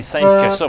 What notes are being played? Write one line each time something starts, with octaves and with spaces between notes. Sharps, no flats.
G3